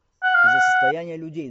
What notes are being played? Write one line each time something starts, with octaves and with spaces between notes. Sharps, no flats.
F#5
F5
F#5